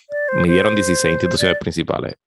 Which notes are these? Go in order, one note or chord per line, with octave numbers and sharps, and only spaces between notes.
D5
C5
C5
D5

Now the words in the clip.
Midieron 16 instituciones principales.